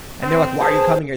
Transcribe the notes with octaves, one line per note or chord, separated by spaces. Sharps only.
C4
G#4 C5 A5